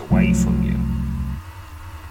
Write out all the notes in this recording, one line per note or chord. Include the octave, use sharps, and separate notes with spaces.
C2 F3 F#3 A3